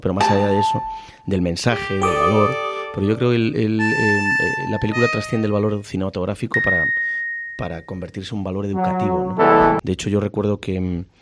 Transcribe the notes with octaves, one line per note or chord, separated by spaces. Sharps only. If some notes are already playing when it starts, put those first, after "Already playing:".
A5
G4
G4 A4 D5 D6 D#6
A5
D#5
A#6
F#3
C2 A2 E3 G#3 B3 A4